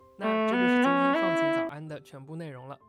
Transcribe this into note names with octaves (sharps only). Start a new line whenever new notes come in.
A3
B3
C#4
E4